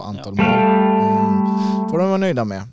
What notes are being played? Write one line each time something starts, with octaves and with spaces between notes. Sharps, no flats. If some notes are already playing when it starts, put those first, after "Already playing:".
G3 A3 F5 G5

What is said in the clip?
antal ja. mål. Eh, får de vara nöjda med.